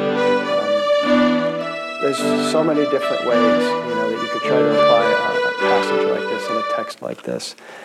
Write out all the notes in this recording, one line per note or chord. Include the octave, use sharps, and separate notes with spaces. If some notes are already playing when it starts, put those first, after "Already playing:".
Already playing: D3 G3 B3 D4
B4
D5
E3 B3 D4
E5
D3 G3 B3 D4
D5
E5
E3 B3 D4 D5
B4
B4
D5
D3 A3 D4
D5
B4
B4
G3 D4 B4
A4
B4
D5